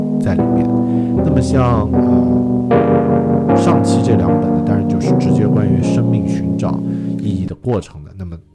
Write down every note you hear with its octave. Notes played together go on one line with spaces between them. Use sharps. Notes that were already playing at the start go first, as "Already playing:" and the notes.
Already playing: D#3 G#3 B3
A#2 G3 B3 E4
E2 B2 G3 C4
B2 G3 B3
F#2 C#3 E3 G3 A#3
G#2 F3 A#3 C#4
D#3 F#3 A#3 D4
C3 D#3 F#3 B3
A#2 F3 G#3 C#4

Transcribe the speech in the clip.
在里面。那么像啊。上期这两本呢，当然就是直接关于生命寻找意义的过程的，那么